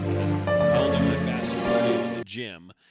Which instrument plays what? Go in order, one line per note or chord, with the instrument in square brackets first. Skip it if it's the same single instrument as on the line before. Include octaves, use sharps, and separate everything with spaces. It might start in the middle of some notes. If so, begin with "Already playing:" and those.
Already playing: [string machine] G2 D3 F3
[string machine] F2 C#3 F3 A3 C#4 [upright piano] D5
[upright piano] D5
C#5
[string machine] B2 G3 A#3 C#4 F4
[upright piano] D5